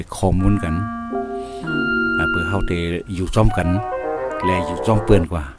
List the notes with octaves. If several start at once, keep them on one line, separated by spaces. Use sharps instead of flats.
D#2 A#3
C4 G4 F5
A#3 E4 F#4 F6
F#5
D#4
F#4
C5
D#3
C3
D#4
B5
D3
C2
F2
C#2